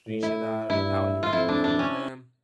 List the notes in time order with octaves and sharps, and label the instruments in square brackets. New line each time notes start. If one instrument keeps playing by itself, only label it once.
[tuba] A2
[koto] E4
[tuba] G2 [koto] E4
[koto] F4
[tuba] F2 [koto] E4
[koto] D4
D4
C#4